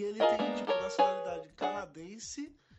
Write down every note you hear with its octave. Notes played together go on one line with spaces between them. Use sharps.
F4 G#4 A#4 D#5 G5
G#3 A#3 B3 D4
G4 A4 A#4 C#5
G#4 B4 C#5 G#5
D4 G#4 F#5